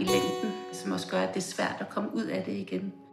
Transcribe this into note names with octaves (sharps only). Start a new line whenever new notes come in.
F#4 B4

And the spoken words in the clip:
i længden, som også gør, at det er svært at komme ud af det igen.